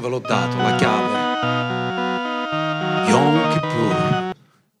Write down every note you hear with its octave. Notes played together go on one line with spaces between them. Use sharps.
D#5
B2 F5
F#3 F#5
F5
C#5
B3 D#5
D#4 F#5
B2 F5
F#3
B3
D#4
D#3
F#3
D#5
A#3 F5
F5
D#3 C#5
D#5
D#3 B4
F#3 D#5
F#5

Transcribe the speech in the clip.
ve l'ho dato, la chiave. Yom Kippur